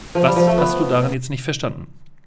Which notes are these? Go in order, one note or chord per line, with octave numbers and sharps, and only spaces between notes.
F3
G3
F3
A3
B3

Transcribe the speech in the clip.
was hast du daran jetzt nicht verstanden?